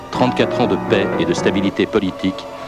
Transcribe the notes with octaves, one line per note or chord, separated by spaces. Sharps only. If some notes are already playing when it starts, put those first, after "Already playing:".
B1 B5
F#5
A#2 F#3 D#5
D#5
B1
A#2 F#3
A#4
G#1 B4
F#2 F3 C#5